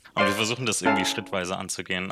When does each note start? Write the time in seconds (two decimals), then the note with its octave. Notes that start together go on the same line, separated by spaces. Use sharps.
0.18 C5 D5 F5 C6
0.86 C#4 E4 A4 F5 A5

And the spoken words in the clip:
Und wir versuchen das irgendwie schrittweise anzugehen.